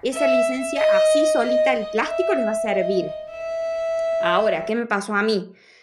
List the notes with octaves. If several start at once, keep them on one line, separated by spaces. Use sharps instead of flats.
E5
D#5
D#5
E5
D#5
E5